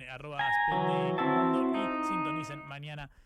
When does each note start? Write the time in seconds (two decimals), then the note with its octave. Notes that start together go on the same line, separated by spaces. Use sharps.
0.39 G#5 A#5
0.72 E3 F#3
1.18 C4 E4 F#4 E5 A5
1.74 D#4